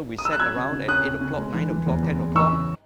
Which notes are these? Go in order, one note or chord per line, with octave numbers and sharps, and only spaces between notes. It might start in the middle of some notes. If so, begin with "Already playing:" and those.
D#6
E6
F#6
F#3 E6 G#6
C#3
C#3
C#4 D#6 F#6
C#3
C#3
G#3
E3
E3
E2
E2
E2
E3 C#6 E6
C#3